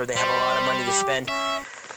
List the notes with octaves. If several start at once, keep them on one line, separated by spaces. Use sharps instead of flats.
G3 C5
G4
C#4 E5